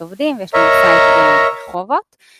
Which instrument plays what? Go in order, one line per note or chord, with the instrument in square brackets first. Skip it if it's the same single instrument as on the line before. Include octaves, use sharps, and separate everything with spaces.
[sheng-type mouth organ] A#4 C#5 D#5 E5 A#5